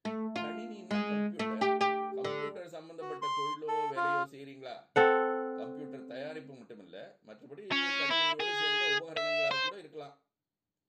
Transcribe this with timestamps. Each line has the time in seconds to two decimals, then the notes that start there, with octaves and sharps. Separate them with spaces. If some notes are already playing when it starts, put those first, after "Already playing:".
0.05 A3
0.36 F4
0.91 G#3
1.39 A3
1.61 G4
1.81 G4
2.24 D3
3.01 F#4
3.22 C6
3.68 A4
3.96 F4
4.96 C4 A4 F#5
7.72 C#4
8.10 E4
8.40 G#4
9.17 E5
9.51 C5